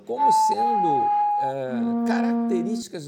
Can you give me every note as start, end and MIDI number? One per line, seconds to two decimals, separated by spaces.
0.18 0.54 81
0.56 1.49 80
1.68 2.78 58